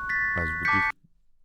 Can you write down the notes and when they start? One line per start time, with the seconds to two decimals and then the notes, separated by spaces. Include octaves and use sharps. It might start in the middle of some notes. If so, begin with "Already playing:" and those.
Already playing: C#6 F#6
0.09 A6 B6
0.65 A5 D6 G6 B6 C#7